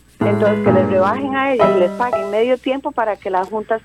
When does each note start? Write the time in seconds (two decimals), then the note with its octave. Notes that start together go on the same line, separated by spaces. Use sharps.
0.21 A2 G#3
0.46 G#3 B4
0.66 G2 A#2
1.60 G3 D#5 E5 B5
2.13 E5